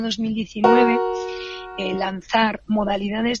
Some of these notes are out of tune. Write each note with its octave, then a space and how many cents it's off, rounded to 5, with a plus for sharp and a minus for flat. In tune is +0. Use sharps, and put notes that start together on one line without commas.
F#4 +0 A#4 +0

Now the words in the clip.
2019 eh, lanzar modalidades